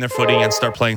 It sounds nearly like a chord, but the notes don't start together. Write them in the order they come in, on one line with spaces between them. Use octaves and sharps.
C5 A4 D#5 G#4